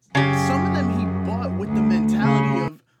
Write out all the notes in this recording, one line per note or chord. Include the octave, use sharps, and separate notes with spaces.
F#2 C#3 G4
D2
C#3